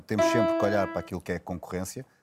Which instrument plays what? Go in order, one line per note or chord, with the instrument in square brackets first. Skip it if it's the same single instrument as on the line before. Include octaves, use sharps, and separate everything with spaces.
[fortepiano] E4